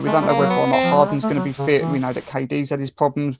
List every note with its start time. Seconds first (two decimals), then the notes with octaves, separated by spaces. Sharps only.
0.07 G#3 A3
0.22 G3
0.29 A#3
0.37 F#3
0.50 B3
0.73 C4
0.84 F3
0.94 F#3
1.02 G3
1.08 G#3
1.23 A3
1.37 F#3
1.59 C#3
1.81 E3